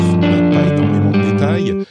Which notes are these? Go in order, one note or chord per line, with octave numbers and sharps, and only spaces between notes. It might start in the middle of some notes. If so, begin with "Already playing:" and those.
Already playing: G2 F3
D4
D3
G#2
G3